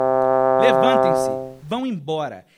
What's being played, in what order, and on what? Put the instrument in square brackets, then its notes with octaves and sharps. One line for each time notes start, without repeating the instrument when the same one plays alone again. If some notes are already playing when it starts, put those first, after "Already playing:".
Already playing: [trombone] C3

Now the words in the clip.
Levantem-se, vão embora.